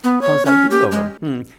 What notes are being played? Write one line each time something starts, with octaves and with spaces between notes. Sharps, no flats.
B3
C#5
C#4
G4
G#3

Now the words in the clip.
konsultingową. Mm.